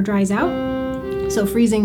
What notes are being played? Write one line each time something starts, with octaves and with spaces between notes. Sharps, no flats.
C4
G4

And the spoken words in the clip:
dries out, so freezing